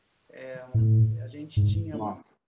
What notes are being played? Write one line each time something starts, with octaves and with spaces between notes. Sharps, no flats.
A2
G#2